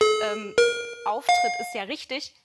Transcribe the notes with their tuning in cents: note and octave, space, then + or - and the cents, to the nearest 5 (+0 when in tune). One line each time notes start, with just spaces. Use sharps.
A4 -45
A#4 +30
F5 +30